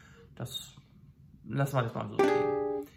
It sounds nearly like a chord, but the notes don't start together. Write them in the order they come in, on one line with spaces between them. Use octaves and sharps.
G4 D4 G#4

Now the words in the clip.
das lassen wir das mal so stehen.